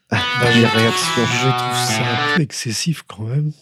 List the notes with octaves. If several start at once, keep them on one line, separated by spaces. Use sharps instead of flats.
B3
D4
F#4
A4
F#4
F#3
E3
B2
A2
B2
D3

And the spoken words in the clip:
Bah, je, Première trouve, réaction? je trouve ça un peu excessif quand même.